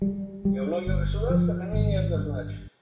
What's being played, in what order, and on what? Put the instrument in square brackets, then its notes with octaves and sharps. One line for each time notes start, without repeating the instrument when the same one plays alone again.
[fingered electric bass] G3
G3
G1
F3
G#1
G2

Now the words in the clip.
и во многих государствах они неоднозначны.